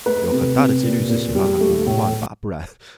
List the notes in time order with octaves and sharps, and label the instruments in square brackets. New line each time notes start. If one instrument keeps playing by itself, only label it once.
[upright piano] A3 B4
C3
C3
A#2
A#2
G3
A3
A2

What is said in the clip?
有很大的几率是喜欢韩国文化的吧， 不然